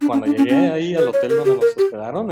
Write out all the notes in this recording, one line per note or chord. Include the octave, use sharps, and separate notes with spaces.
D4
C#4
D4
C#4
C#4
B4
C#5
A#4
G4
A#4
G4